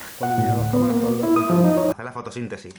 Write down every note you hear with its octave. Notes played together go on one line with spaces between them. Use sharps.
F#5
A2
D2
B3
A#3
E4
D#6
F3
D#4
C#5